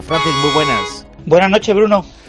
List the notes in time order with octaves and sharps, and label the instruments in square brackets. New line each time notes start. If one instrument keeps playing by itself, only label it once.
[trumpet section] G#4 B4 C#6